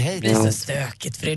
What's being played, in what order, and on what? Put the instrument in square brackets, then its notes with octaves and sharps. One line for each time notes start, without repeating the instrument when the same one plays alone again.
[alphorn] A2